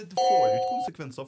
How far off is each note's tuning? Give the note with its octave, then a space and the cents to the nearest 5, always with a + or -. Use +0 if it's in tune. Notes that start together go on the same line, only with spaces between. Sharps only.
C5 +0 F#5 +0